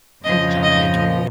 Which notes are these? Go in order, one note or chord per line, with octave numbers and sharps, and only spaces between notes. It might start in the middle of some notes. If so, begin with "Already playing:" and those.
F2 C#3 F3 D#5
D#5